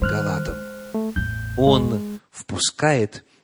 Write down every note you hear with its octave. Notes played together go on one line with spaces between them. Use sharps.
D#3 G3 C5 F6 F#6
G#3
A3
A1 E2 G6
G#3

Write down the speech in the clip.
к Галатам, он впускает